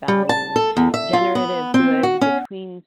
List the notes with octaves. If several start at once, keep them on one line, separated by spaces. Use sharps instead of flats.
G3
A5
A4
E2
E5
F4
B3
C4
F#4
C#4